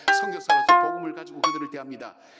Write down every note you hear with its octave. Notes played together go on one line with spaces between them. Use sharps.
G4
G#5
F4
C#6